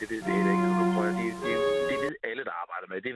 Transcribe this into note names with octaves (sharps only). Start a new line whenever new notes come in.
F#3 F4
G#4 C#5